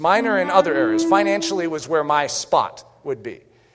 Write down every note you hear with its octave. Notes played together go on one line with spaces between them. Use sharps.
C4
D4
E4